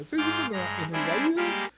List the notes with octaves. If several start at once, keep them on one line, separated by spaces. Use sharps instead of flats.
G#2 F4 G#4 D6 F6 G6
G2 G#3 A#5
G3 G#3 C4 D4 E4 G#4
G3 G#3 A#3 G4